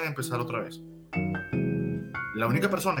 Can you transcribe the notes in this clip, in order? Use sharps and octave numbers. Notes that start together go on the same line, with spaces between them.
E3
F#2 D#3 F5 C#7 E7
G6
E1 E2 C3 F#3 G#4 D#7
C#6 F6 F#6 C7 C#7
G3 B4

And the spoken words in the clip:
de empezar otra vez? La única persona